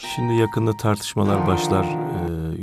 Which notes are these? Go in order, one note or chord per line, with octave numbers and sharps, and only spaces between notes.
G5 A#5 B5
D3 D#3 F3